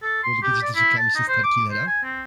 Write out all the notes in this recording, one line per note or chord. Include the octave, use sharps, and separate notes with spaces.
A4
C6
G4
D5
E4
A5
D#4
C5
D6
C5
G#5
C4